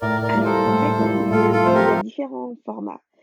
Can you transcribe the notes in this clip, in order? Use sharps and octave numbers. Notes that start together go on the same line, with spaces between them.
A2 A#4 D5
A#4 D5
G3 A#3 E4
A4 C5
A2
G3 A#3 E4
A2 F4 A4
F4 A4
F3 A3 C4 C5
G4 A#4